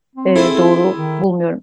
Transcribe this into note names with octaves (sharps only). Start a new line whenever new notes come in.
C4
E4 G#4 A4 C5
D#3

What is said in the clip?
e, doğru bulmuyorum.